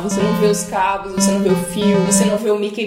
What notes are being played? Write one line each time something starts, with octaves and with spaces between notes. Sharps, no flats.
G3
F3 G#3
G3
F3
G3
F3
G3